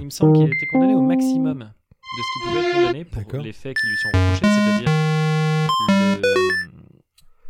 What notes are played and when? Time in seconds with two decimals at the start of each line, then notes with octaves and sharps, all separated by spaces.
0.22 D#3
0.52 C7
0.75 C4
2.02 C6
2.39 F4
3.76 A6
4.14 F#2
4.44 G#3
4.86 D#3
5.69 C6
5.88 G3
6.24 B4
6.36 F#4
6.50 A6